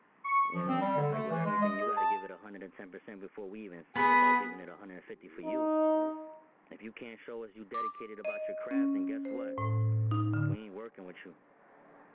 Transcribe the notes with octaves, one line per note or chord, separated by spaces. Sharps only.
C#6
F3
C4
G3
D3
A3
E3
G#3
D#5
G#4
A5
B3 G#4 B5
D#4
D6
D#5
C#4
C5
A2
D#4
D3